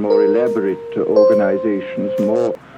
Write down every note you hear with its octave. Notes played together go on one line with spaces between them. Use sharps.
A#4
C5